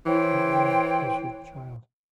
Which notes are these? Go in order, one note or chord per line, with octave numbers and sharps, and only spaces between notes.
E3 C5 C#5 G5